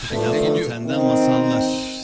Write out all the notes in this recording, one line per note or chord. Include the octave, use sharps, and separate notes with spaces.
G2 D3 F3 A3
D#3 C4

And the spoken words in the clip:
Bir La şekilde gidiyor. Fontaine'den masallar.